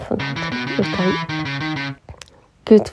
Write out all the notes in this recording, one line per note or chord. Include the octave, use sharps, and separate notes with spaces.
C#3
E3
B2
C#3
D#3
G3
E3
D#3
C#3
D#3
C#3